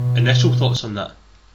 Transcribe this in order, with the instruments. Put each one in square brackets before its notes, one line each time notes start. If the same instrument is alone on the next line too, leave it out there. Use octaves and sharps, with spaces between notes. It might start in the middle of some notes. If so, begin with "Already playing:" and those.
Already playing: [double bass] B2